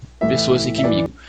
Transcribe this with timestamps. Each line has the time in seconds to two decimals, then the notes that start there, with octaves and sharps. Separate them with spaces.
0.21 A2 E3 E5
0.78 E5
0.84 E3 D5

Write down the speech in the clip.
pessoas assim, que migram.